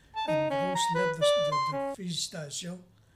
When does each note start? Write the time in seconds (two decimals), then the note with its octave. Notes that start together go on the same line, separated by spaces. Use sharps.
0.16 A5
0.28 D#4
0.50 C#4
0.75 A#5
0.95 B4
1.22 D5
1.52 C6
1.72 C#4